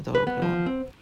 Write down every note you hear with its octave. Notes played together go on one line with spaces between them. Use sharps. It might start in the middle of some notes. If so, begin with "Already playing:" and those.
B4
B3
F3
C4